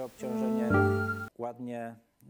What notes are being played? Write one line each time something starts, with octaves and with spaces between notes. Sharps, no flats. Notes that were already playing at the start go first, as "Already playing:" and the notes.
A3
G2 G4 F6